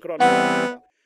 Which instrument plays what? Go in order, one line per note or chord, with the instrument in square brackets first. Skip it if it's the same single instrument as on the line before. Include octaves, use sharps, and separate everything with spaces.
[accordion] E3 G3 C4 [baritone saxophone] B3 [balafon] F#5